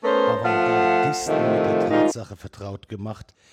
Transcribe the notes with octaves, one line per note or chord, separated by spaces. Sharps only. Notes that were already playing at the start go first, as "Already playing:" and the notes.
A3 B3 C#4 A#4 C5
F3 A3 F5 F#5
A2 C3 D#3 F3 A3
G#2 D#3 G3 D#4 F4